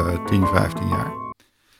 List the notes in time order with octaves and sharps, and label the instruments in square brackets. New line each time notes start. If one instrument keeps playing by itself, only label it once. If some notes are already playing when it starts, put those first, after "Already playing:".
Already playing: [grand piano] C#6
[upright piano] A3
G#2
[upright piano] D4 [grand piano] C6
[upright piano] E3
A3
[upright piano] A3 [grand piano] C#6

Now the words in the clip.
10, 15 jaar.